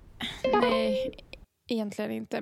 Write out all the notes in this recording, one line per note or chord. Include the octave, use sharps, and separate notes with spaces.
C5
G#4
B4
C5